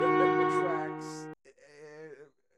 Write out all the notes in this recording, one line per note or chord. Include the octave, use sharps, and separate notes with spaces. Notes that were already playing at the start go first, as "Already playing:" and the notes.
Already playing: D#3 F#4